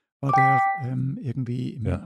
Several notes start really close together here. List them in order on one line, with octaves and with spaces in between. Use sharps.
D6 G5 B6